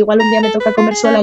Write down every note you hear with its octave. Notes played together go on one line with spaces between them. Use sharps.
A#5
A4
B4
F4
G#4
C#4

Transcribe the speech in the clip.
igual un día me toca comer sola,